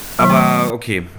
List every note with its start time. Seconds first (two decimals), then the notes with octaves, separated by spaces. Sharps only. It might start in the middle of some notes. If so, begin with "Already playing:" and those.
0.19 F#3
0.24 D#3
0.30 A3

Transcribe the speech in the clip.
Aber okay.